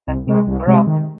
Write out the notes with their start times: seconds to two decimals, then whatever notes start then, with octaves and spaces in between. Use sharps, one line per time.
0.07 C2
0.27 C3 G#3
0.47 C2
0.67 C3 G#3
0.87 D#3